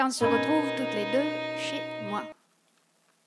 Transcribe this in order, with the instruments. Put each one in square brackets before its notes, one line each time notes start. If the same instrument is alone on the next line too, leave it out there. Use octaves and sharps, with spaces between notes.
[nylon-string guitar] B2 C#4 [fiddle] D#4 [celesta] A#4 B5 G#6